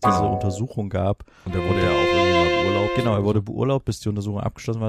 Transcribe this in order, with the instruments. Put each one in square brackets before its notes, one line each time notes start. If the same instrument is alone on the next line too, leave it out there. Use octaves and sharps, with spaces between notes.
[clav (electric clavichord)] G#3 B3 F#4 C5 C#5
[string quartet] F4 C5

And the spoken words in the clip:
diese Genau. Untersuchung gab. Und er wurde Und- ja auch irgendwie mal beurlaubt. Genau, er wurde beurlaubt, bis die Untersuchung abgeschlossen war.